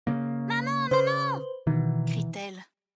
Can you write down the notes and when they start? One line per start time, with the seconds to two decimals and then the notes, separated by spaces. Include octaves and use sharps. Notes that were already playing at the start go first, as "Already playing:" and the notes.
0.07 C#3 A#3
0.91 C#3 B4 C5
1.67 B2 D#3 E3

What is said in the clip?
Maman, maman crie-t-elle.